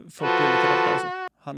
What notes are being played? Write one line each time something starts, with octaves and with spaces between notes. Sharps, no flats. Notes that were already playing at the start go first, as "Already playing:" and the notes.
F3 F#4 A4 B4